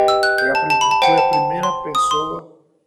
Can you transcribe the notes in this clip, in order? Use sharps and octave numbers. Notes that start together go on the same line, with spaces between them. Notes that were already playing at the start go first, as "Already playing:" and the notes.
Already playing: G4 B4 D#5 G5
E6
F#6
G6
A5
A5
B5
A5
C5 F#5 G5
A5
A5
C6
D#6
C6